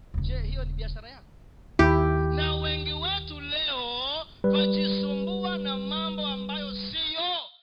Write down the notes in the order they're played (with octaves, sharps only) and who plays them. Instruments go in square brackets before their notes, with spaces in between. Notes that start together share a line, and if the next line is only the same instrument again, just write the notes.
[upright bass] D#1 C#3
[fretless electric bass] D#2 [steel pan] E4 [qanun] G4
[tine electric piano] G3 B4